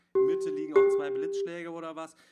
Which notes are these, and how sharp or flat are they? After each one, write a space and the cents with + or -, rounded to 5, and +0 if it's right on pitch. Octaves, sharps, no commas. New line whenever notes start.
G4 -25
G4 +15